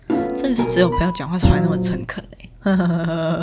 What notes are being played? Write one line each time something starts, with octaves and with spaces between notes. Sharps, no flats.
A3 B3 C#4 F4
B1 B2 A#4 G#5
B5
A#2 F#3 C4 F4